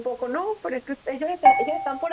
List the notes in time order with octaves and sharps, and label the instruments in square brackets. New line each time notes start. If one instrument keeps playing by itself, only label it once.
[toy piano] G5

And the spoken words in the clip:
poco, no, pero es que ellos, ellos están por